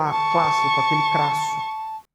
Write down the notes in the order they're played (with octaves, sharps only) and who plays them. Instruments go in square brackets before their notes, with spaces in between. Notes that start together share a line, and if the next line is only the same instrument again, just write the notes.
[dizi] A5 [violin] C#6